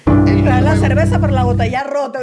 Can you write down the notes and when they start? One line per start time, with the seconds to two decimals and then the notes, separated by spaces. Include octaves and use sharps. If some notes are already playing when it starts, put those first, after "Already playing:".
0.07 B1 G2 E3 D4